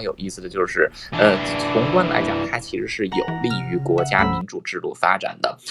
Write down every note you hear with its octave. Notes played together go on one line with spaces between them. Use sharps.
E3 D4
F#5 A#5
E3
C3 F6
C#3
E5 F#5
C2 G2 A3 C#4 C5 A#5 B5 E6